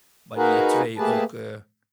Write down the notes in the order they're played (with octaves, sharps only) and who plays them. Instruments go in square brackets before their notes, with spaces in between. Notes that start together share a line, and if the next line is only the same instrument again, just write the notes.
[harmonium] A#3 D#4 F#4 G#4 A#4 B4
A3 A#3 G4 G#4 B4 A5